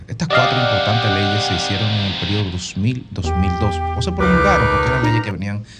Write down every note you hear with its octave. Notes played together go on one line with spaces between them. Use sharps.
C3 D#3 G4 D5 D#5 F5 F#5
E2 G4
C#2 D#4 A#4 B4 D6
D#4 A#5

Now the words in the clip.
Estas cuatro importantes leyes se hicieron en el periodo 2000-2002 o se promulgaron porque eran leyes que venían